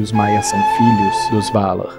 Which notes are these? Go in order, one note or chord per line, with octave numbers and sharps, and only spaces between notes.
G#5
A5
A5